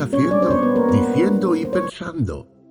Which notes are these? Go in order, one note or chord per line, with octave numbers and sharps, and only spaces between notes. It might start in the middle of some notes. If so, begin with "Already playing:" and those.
Already playing: A#2 G3 A#3
C#4 C#5
D4 D5
C5
A#2 G3 B3 C#4 D4 C#5
B3 B4
A#3 A#4
B3 B4
A#2 G3 B3 D4
C5
C#5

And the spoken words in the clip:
haciendo, diciendo y pensando.